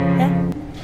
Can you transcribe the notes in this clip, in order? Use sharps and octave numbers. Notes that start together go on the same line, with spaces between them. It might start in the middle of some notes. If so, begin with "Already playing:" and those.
Already playing: F2 C#3 F3